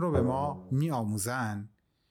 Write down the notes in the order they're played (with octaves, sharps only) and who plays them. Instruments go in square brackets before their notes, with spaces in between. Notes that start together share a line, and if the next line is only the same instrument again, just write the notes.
[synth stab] F#2